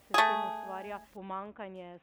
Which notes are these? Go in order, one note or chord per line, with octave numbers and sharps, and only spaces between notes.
A3 G#4